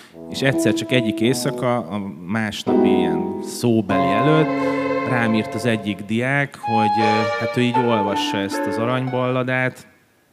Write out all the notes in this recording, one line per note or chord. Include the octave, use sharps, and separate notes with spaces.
E2
E4
B2
G3 G#3 B3 D#4 E4 F#4
C#3 A4 C5 C6
G#5
A#4 D5
A4 A#4 F#5 A5
D4 E4 F#4 F#5
D4 F4 A4 C#5
F#5
F#5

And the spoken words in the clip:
És egyszer csak egyik éjszaka, a másnapi ilyen szóbeli előtt, rám írt az egyik diák, hogy hát ő így olvassa ezt az aranyballadát,